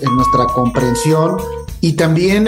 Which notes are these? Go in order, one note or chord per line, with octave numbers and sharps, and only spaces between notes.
C#6
A#4 B4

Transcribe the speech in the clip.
en nuestra comprensión y también